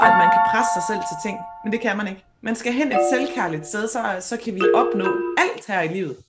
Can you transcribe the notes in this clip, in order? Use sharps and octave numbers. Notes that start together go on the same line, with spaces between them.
F5 A5 C#6 F6 A6
F4 D5 F#5
F4 G#4 A#4
F4 F#4 B5 G6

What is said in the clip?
at man kan presse sig selv til ting, men det kan man ikke. Man skal hen et selvkærligt sted, så, så kan vi opnå alt her i livet.